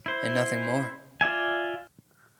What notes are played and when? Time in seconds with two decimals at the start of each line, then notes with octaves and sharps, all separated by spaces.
0.06 E4 C5
1.21 F4 D5 E5 G#5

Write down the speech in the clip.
and nothing more.